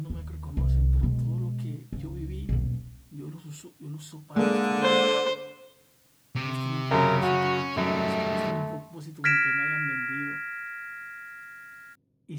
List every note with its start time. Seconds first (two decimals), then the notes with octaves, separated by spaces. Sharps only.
0.10 D#2
0.57 C2
1.03 B2 G#3
1.93 C#2
2.49 D#1 B1
4.36 D3 G#3 A#3
4.83 C5
6.35 C3
6.91 F#2 C#3 A#4
7.22 C#4 F#4
7.77 F#2 G3 A3 D#4
9.24 F6 G#6 A#6 B6 D7 E7